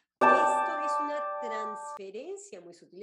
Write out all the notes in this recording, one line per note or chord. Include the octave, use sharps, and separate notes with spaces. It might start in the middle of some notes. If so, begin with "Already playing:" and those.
D5 G5 A5 D6